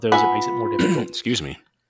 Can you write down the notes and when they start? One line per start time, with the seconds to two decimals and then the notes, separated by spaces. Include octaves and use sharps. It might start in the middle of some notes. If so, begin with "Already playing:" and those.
0.12 B3 F4 E5 F#5 G#5 B5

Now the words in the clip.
those it makes it more difficult excuse me.